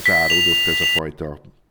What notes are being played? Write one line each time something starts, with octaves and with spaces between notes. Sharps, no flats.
B6
F7
F7